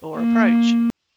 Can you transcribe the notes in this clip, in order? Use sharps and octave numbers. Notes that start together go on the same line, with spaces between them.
A#3